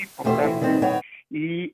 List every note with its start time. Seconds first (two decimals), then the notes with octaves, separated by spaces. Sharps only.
0.24 E2 B2 A3 G4 C5
0.43 E3 E4
0.61 D#3 G3 B3 C4
0.82 B3 C#5 G5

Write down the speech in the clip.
importante. Y